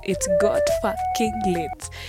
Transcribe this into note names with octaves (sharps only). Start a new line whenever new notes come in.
D5
C5
D5
E5
D5
E5
E5
F#5